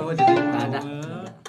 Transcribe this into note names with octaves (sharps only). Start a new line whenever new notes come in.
G4
F4
D4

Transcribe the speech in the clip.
Oh, jadinya Nggak ada.